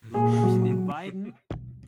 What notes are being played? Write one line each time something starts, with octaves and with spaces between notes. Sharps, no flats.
A#2 G#4
G#4
F#3 F#4
F#4
F#3